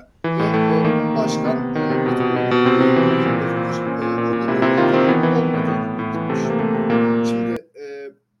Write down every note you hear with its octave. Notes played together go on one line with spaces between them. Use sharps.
E3
A2
A2 A3
E3
D#3 A#3
D#3
C3
D#3
C3 B3
C3
D#3
C3
B2
B2
B2
B2
C3 C4
C3
E3
E3
A#2
A#2
A#2
A#2
A#2 C#4
A#2
A#2
A#2
C3 E4
C3 E4
D#3 F4
D#3 C4
E3 B3
E3
E3
A2
A2
A2
A2
E3
C3 A3
C3
A#3
C3 A3
C3
A#2 A#3